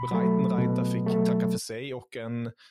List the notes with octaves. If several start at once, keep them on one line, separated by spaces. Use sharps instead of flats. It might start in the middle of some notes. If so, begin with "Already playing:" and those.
Already playing: B2 B5
F#3 A3
B2
F#3 A3